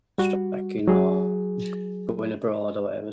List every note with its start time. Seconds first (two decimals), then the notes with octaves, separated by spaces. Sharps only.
0.18 G3 F#4
0.88 F#3 G#4